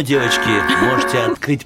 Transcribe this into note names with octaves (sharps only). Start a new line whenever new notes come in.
C#2 A#3 F#4 C#5